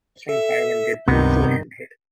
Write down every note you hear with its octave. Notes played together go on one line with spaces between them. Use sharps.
A4 E5
C#2 G2 C3 D#3 B3 G6